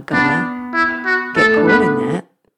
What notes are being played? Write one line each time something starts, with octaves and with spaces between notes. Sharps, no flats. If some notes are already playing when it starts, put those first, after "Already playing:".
B3 D4
E4
F#4
A3 A4
D4
B3 B4